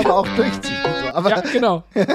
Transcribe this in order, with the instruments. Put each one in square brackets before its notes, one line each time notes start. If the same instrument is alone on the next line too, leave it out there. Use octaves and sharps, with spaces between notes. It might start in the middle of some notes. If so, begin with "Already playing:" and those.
[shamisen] G#4 B4 C5
[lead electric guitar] G2
C#4
[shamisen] F4 B4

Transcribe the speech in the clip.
aber auch durchziehen. So. Aber ja, genau.